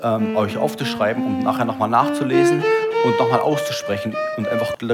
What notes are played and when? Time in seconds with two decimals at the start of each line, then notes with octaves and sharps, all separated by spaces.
0.19 A3
0.50 A3
0.80 A#3
1.10 C4
2.02 D4
2.32 F4
2.62 A4
2.92 A#4
3.53 D5
3.83 D5
4.13 D#5
4.43 D5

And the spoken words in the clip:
ähm, euch aufzuschreiben, um nachher nochmal nachzulesen und nochmal auszusprechen und einfach